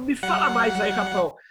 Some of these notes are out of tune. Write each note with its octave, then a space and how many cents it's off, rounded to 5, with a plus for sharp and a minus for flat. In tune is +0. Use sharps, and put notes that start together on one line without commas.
G3 -45 F#5 +0